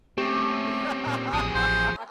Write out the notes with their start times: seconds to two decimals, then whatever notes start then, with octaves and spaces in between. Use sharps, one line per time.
0.18 A3 C4 C#4 G4 C#6
1.06 A#2
1.33 A1 F3 G#4 D#6
1.55 A1 C5